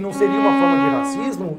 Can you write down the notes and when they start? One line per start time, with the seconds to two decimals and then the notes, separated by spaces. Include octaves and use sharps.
0.15 C#4